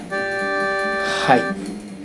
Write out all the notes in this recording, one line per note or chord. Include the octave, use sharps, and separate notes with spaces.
G4 D5